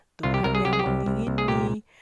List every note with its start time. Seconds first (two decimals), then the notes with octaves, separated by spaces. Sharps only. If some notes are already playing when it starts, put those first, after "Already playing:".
0.23 C2 F4
0.34 G4
0.44 C2 A#4
0.55 G#4
0.65 C2 G4
0.73 G#4
0.79 G4
0.86 C2
1.06 C2
1.27 C2
1.38 G#4
1.48 A#2 G4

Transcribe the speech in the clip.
Tuhan yang mengingini